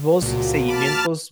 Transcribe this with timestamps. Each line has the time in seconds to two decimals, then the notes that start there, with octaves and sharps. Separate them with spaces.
0.22 C#2 A#2 F3 A#3 F#4
0.68 A5 B5 D6 F6